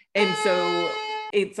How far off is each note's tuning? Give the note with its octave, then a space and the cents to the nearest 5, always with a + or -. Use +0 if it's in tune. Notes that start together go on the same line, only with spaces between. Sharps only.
A4 -45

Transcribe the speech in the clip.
And so it's